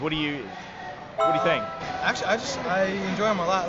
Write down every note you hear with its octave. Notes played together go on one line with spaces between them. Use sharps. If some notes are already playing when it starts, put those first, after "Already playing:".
E5 G5 C6 E6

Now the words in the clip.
What do you what do you think? Um, actually, I just I enjoy them a lot.